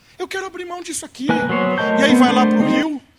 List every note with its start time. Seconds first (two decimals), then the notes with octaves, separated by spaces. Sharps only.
1.29 A#3 B4 G#5 F#6
1.49 F#3 B3 C5 C#5
1.78 A3 A#4 D#5 A5 G6
2.09 B3 C4
2.28 A3 D4 C5
2.60 C4 D#4 C5